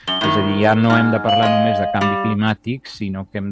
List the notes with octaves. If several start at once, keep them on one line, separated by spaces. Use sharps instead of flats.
F#2 G7
A2 D#3
G#2 G#3 F6
F5 F#7
G#3 D#5
G3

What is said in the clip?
És a dir, ja no hem de parlar només de canvi climàtic, sinó que hem